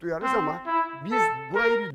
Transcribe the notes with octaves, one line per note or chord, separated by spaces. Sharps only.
C4
E4
A4
A#4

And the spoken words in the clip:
duyarız ama biz burayı bir